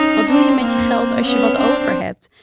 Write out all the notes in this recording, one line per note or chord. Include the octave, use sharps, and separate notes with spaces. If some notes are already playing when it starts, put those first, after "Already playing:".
Already playing: C#4 D#4
C4 D4
A#3 C4
B3 C#4
C4 D4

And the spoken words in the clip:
Wat doe je met je geld als je wat over hebt?